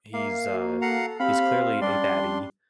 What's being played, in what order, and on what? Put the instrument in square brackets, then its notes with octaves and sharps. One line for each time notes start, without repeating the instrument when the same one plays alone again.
[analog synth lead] A#3 [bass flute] E5 [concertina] F5
[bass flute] F#4
[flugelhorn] A4 [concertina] F5 F#5 A#5
[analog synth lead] C4 [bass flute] G4 [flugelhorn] F5 [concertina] B5
[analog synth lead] G3 [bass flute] C#4 [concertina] D4 C6 [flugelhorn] D5